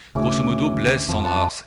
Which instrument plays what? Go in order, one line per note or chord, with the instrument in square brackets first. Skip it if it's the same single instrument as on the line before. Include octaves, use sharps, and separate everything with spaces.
[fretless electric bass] D2 C#3 [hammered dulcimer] E3 C#4 D6
[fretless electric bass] F2 [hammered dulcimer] F3
[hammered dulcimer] F#5 A5